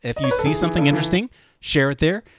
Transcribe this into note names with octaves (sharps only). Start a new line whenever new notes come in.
D#5
C#5
B4
A4
E3 G#4
E3
C#3 A4
E3